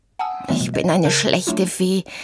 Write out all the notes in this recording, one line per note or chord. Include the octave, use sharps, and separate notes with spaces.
F#5 G#5 A5 D#6 E6
E3 F#3 G3 A3 B3 F4
B2
D#5
C#3 A#4 A5 G6
F#3 A3 D4 E4 F4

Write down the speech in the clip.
Ich bin eine schlechte Fee.